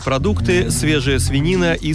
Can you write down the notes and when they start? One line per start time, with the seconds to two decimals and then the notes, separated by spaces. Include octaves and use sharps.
0.21 F2
0.39 A#2
0.60 D#2
0.71 B2
1.06 F1
1.26 C3
1.57 C4